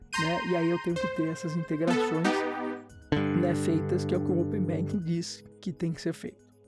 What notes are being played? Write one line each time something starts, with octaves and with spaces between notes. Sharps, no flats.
A#5 C6 G6 D#7
C5
B3 A4
B3 D#4 G4
G2 D3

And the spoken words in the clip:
Né? E aí eu tenho que ter essas integrações né, feitas, que é o que o Open Banking diz que tem que ser feito.